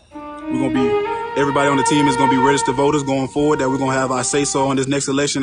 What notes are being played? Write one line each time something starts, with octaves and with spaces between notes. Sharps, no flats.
D4
D#4
G#4
A#4
A#4
G4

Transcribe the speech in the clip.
we're gonna be everybody on the team is gonna be registered voters going forward. That we're gonna have our say so on this next election.